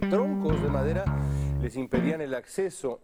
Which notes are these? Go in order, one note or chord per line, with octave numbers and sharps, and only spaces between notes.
G3
G#1 F3
C2
C#2
F3 A#3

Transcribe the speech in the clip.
troncos de madera les impedían el acceso.